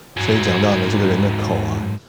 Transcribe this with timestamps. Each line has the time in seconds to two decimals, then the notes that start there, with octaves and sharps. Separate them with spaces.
0.17 G#2 F#3